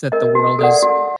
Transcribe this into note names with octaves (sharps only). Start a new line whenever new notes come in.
A#4 D#5
F#4
A4 D5 F#5
F#4